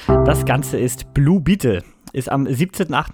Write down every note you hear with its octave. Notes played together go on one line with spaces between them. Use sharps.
C2 G4 E5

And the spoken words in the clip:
Das Ganze ist Blue Beetle. Ist am 17.08.